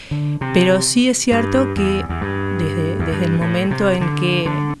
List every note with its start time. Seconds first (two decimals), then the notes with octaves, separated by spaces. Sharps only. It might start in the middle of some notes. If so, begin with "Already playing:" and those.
0.11 D3
0.41 C3
1.31 G2
1.76 E2
2.09 E2
2.21 G2
2.99 E2
3.12 G2
3.41 A2
3.71 C3
4.01 D3
4.46 D3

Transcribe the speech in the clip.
Pero sí es cierto que desde, desde el momento en que